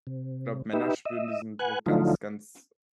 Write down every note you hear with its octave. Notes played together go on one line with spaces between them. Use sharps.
C3
D#4 G4 B4 E5
D#5 E5
B4 F#5 G#5 F#6
D3 F3 F#3 A3 D#4 F4